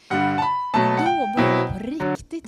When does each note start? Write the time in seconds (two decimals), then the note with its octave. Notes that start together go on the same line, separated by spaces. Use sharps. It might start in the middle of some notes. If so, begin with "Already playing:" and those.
0.10 G2 D3 G3 F#5
0.38 A5
0.42 B5
0.74 B2 F#3 A3 A5
0.97 F#5
1.06 G5
1.37 B2 F#3 C4 E4
2.00 D3 F#3